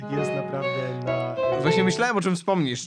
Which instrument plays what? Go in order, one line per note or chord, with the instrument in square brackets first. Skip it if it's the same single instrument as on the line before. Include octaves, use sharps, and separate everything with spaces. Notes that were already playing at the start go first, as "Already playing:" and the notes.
Already playing: [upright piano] G#3 G#4
G#4
[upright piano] F#3 F#4 [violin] D#5
[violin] C#5
[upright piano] E4 E5 [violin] C#5
[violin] C5
[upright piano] E5
F#4 F#5
[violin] A4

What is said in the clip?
jest naprawdę na. y, Właśnie myślałem, o czym wspomnisz.